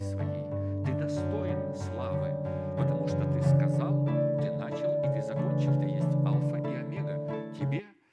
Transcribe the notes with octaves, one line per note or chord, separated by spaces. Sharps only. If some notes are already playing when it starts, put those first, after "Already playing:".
Already playing: G2 G3 B3 B4
D3 A3 D4
G2
D3 A3 D4
F#2
D3 G3
F#2
D3 G3
F#2
C#3 E3 B3 D4
F#2
C#3 E3 B3 D4
D3
A3 E4 A4 D5
D3
A3 E4 A4 D5
C#3
E3 A3 D4
C#3
E3 A3 D4
D3
A3 E4 A4
D3
A3 E4 A4
C#3